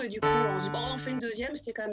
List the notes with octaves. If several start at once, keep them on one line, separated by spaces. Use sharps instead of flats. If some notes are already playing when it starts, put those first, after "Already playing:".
D3 A4